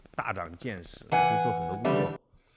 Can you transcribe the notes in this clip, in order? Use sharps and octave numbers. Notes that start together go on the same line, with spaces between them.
E3 F#5 G#5
D2 E3 G3 A3 D4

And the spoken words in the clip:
大长见识，你可以做很多工作。